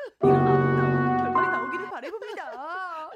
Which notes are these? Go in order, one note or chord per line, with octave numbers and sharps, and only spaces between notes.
F#1 B3 F#4 G4
C6 F#6